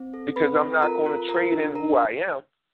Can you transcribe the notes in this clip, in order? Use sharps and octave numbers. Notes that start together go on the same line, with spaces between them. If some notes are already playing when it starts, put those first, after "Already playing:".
Already playing: C4
A4
C4 B4 B5
A4
F4 A#4 A#5
F4
F4 A#4 A#5
D4
D4 A#4 A#5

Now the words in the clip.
because I'm not going to trade in who I am